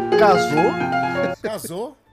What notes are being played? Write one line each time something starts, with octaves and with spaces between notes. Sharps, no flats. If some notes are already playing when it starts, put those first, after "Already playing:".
Already playing: A#2 G4
F3 G#4
A#2 F5
F3 G#5
C3 G5
F5
F3 G#5
C#5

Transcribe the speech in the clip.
Casou, casou.